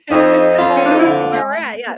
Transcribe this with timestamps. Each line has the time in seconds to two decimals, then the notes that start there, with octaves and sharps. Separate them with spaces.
0.11 F2 D#4
0.59 F2 F4
0.77 C#4
0.84 D4
0.91 D#4
0.99 E4
1.06 D3 F4